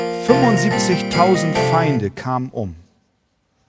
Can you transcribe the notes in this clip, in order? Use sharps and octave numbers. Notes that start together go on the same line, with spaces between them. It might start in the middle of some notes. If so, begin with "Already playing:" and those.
Already playing: F3 A#3 F4
C3 F3 A#3 F4 A5
A#5
A#5
A#2 G3 C4 A5
G5
A#2 G3 C4 F5
D#5
C3 F3 A3 D4 G5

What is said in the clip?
75.000 Feinde kamen um.